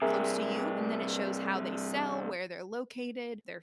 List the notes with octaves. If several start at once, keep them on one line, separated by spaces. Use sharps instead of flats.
G2 C3 G#4 A#4 E5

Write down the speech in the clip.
close to you, and then it shows how they sell sell, where they're located, their